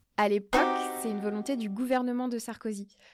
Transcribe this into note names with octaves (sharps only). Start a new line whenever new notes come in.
C4 D#4 F#4 G4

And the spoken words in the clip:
À l'époque, c'est une volonté du gouvernement de Sarkozy.